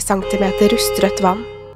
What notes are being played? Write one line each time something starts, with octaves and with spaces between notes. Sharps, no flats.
G#4 C5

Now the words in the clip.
centimeter rustrødt vann.